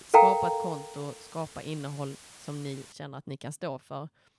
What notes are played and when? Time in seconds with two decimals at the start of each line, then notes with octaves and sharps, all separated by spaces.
0.14 A4 A#4 F5 G5 A#5